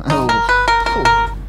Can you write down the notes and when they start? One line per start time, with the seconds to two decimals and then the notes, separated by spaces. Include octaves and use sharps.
0.10 D#4
0.29 A#4
0.49 B4
0.68 A#4
0.86 A#4
1.05 A#4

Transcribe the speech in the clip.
Oh. oh.